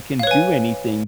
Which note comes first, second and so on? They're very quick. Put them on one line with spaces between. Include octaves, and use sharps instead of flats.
F5 C#5 B4 G#5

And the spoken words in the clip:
can do anything